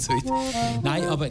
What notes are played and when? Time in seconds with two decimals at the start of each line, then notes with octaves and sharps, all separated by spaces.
0.09 A#5
0.24 C4
0.30 A#5
0.53 A#3 F5
0.82 F4
0.90 D#4
0.96 F4 C5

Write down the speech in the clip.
so weiter. Ja. Nein, aber